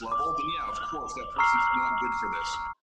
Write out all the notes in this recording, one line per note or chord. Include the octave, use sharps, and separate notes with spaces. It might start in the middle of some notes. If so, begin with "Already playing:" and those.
D6
A#5 C#6 E6 F6 C7